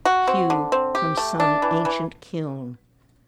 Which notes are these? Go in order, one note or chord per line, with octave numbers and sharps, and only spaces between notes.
F#4
C4
D3
C4
G4
A3
D4
E3
E3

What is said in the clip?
hue from some ancient kiln.